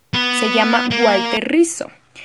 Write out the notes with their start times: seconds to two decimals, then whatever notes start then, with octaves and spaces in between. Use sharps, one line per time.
0.14 B3
0.91 A#3